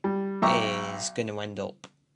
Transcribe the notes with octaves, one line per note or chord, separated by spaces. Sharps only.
G3
B1 E5 G5 A#5 C#6 D6